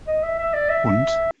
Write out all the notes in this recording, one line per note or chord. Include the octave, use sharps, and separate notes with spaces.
D#5
E5
E5
D5
E5
E5